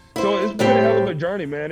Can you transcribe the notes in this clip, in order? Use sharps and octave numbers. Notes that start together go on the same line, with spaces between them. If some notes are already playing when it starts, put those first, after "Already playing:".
E4 C5
A2 G3 C4 G4